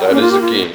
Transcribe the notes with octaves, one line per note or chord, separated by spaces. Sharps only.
A#3 C#4
F4
G4
F4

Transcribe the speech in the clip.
that is the key.